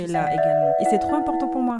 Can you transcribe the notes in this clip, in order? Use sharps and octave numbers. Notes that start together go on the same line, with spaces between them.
D5 F#5
F#5
D5 E5
B4
E4 F#5
E4
E4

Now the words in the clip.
là serais là. également. Et c'est trop important pour moi.